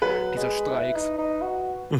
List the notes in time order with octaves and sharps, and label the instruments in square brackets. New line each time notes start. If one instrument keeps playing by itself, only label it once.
[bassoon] F#3 [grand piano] B4
[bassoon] G#3
E4
D#4
D#4
F#4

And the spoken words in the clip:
dieser Streiks. Mhm.